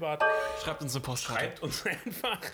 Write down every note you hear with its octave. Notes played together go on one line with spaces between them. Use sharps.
G#4 A4 C#5 D#5 A5